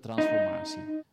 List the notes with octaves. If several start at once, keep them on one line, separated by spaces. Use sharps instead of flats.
D#4